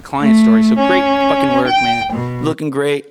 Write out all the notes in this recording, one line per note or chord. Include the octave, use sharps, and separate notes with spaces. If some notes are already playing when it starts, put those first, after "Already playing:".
A3
C#4
G5
B2